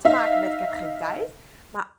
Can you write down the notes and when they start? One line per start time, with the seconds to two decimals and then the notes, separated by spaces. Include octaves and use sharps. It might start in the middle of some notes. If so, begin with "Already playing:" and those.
0.05 D#4 E5 F5